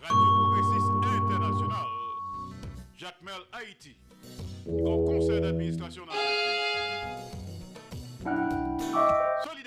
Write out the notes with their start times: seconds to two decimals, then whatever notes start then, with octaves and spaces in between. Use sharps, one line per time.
0.10 G2 A#2 C#6
4.67 E2
6.11 G#4 F5
8.25 D4 E4 F#5 G5 F6 F#6
8.93 D#5 E5 G5 C#6 D6 E6
9.20 C5